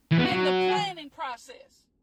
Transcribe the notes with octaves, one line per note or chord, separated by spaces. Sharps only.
E3
B3
F#4
F#3